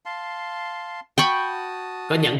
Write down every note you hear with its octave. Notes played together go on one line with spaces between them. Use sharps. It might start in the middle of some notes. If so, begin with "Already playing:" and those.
F5 A5 C6
F#4 G5 A5 B5 C#6 D#6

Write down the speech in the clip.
Có nhận